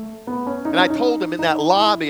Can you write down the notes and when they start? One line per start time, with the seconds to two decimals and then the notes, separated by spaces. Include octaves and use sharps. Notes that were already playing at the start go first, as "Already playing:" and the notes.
Already playing: A3
0.27 B3
0.47 C#4
0.65 D#4
0.77 C#4
0.90 D#4
1.39 D#4
1.77 E4